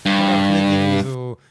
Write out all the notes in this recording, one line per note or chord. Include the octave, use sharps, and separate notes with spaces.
G2